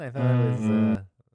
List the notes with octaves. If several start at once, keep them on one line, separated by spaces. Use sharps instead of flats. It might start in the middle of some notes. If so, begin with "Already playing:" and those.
B2
A2